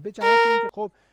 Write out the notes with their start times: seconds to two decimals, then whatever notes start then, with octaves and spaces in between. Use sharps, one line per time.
0.23 A#4